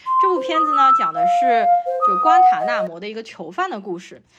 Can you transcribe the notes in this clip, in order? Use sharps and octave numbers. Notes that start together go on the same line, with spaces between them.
C6
C5
D#6
E6
F5
C5
D#6
F#5
D#5